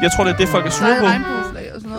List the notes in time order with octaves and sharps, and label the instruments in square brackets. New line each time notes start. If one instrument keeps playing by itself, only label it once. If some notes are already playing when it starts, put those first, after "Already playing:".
Already playing: [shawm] F#5
[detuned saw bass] G2
G2
[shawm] D5
[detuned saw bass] D#3 [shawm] C5
[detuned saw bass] D3
[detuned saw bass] C3 [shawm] D#5
[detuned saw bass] D3 [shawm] A4
[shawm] G4
[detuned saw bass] G3 [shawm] G4
[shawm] F#4
[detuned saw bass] G3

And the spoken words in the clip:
Jeg tror, det er det, folk er Der sure er på. et regnbueflag og sådan noget.